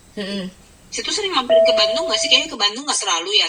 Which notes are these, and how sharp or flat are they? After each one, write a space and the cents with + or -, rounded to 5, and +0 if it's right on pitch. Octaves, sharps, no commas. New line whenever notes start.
E5 -5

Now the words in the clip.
Mm-mm. Situ sering mampirin ke Bandung nggak sih? Kayaknya ke Bandung nggak terlalu ya.